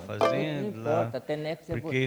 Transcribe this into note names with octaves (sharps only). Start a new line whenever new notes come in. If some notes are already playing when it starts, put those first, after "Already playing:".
E4 C5 D5